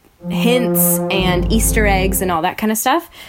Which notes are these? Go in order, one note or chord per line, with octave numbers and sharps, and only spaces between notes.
F3
G#1 F2